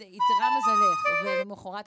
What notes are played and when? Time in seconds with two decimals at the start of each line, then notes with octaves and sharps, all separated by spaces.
0.20 B5
0.41 A5
0.63 D#6
1.05 D5
1.25 C5